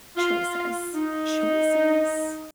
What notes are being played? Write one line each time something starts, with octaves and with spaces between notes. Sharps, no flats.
F4
D#4